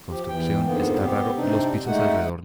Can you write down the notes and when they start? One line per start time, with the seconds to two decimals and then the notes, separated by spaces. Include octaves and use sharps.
0.09 F3 G4
0.29 E2 E3 G5
0.65 F2 G#2 D3 A#3 B3
0.99 B3 C4 G4
1.36 C3 C4 D4 D#4
1.87 G#3 A3 D#4 F#5